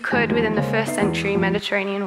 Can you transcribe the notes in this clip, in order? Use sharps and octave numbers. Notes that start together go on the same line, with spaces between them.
F1 F2 D#3 G#3 G#5 A#6
E1 D#2 F3
C#3 G#3 A#3 C5
B3 D#4 E5 C7
E2 G#3
A#1 F2 A2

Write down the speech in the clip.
could within the first century Mediterranean